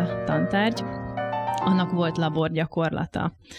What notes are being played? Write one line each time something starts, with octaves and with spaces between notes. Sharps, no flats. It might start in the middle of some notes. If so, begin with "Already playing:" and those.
Already playing: A#2 F#3 A#3 D#5
D5
D#5
A#2 G3 C4
D5 F#5
F#5 A5
G5 A#5
C3 D#3 F#3 A5 C6